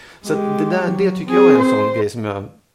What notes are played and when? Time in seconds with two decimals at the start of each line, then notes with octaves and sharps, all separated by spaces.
0.24 G#3 G4
0.82 F#3
1.25 C4 G#4
1.59 C5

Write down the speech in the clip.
så det, där, det tycker jag är en sån grej som jag